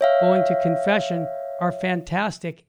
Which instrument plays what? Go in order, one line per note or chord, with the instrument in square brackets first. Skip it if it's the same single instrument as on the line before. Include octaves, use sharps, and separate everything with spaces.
[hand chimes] C#5 E5 F5